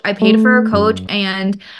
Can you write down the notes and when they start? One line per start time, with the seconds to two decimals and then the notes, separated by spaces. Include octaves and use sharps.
0.22 A3
0.73 F#2